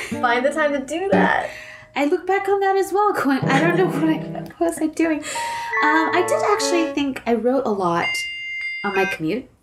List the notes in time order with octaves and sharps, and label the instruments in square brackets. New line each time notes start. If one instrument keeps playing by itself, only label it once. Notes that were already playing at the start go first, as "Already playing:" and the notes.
[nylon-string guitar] A#3 D4
F#3 D4 G4 G#4 G#5
D#5
[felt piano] D#3 E3 G3 D4
[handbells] A#5
[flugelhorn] A4 [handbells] C#6 A6 B6
[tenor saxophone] A#2
C#4
[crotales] C7 F7
C7
G6 D#7